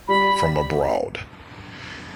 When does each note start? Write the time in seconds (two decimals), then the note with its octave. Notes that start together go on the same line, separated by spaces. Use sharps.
0.08 G3 B5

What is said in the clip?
from abroad.